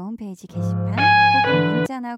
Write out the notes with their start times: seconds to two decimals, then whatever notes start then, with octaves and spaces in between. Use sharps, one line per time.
0.51 G#2 F3
0.97 G#5
1.46 D3 E3 B4